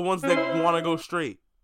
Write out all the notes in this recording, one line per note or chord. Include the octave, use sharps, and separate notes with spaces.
C#4
C5
E4